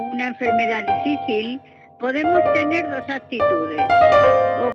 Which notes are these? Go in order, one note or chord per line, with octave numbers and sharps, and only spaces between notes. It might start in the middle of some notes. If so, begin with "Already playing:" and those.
Already playing: G5
F5
G5
F5
D#5
D5
D5
G5
F5
D#5
D5
C5